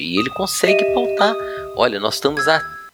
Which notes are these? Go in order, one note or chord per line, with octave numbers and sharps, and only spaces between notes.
D#6 E7
G4 D#5 E5 D#7
D#6
E6 G#6